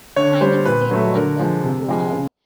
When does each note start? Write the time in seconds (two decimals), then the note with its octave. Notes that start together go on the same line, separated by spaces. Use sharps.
0.16 D3 C#5
0.41 G3 C5
0.65 A#2 B4
0.91 F#3 A3
1.15 D3 A#4
1.39 F3 G#3
1.64 C3
1.88 F3 G#3
2.12 C#3